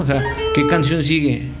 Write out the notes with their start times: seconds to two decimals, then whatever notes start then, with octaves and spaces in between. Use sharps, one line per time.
0.12 G5
0.18 G#4
0.25 A#5
0.31 A#4
0.38 A4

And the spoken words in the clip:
O sea, ¿qué canción sigue?